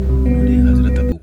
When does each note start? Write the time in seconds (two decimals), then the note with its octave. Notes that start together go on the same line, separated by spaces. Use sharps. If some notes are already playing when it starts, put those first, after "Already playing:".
Already playing: C2 G3
0.09 C3
0.26 B3
0.41 G3
0.57 C2
0.73 C3
0.89 B3